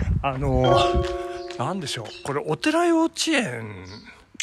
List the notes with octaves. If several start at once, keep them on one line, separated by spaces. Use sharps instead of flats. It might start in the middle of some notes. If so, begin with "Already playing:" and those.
F4 F#4 C#5 F5 C#6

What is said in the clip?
あのーなんでしょう。これ、お寺幼稚園